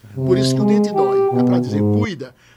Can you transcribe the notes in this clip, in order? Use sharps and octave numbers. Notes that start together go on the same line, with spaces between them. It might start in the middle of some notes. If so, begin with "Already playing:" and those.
C3
G#3
G4
B2
G#2